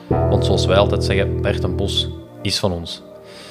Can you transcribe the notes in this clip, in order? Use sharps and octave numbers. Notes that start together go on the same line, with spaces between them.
E2 B2